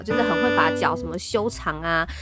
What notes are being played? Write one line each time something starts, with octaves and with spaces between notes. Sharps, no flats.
B3 D4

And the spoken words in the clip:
就是很会把脚什么修长啊，